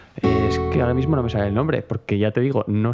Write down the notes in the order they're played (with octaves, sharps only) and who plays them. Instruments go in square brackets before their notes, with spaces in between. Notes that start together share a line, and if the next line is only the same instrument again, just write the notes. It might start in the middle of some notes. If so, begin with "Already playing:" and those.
[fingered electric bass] E1 C#4 [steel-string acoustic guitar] A3 F#4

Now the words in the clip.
eh, es que ahora mismo no me sale el nombre, porque ya te digo, no